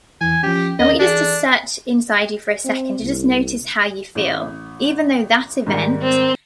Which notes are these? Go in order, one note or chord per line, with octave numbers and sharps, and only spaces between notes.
E2 E3 G#5
F3 C#4 G4
D#2 C#4 A#4 D#5
E3 D4 G#4 A4
C4
C2
A1
G#2 D#3 G3
C4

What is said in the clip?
Now I want you just to search inside you for a second to just notice how you feel. Even though that event